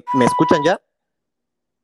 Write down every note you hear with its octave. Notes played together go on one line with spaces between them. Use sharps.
B5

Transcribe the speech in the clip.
¿Me escuchan ya?